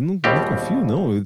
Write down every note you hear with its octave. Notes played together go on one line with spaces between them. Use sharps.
A#1 D#2 B2 G3 C4 G4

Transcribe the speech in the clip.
não, não confio, não.